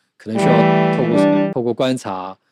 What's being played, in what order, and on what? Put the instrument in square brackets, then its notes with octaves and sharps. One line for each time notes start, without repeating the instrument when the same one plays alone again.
[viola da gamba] E3 A3 [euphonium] G3
[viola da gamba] G3 [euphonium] D4